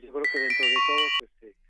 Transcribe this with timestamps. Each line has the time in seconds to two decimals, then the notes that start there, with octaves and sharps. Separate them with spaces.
0.24 B6
0.37 A#6
0.50 D7
0.63 F7
0.76 C#6
0.98 F#7